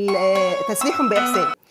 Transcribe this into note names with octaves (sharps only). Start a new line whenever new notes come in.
C#6
C#5
E6
B3
E6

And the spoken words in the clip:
آه، تسريح بإحسان.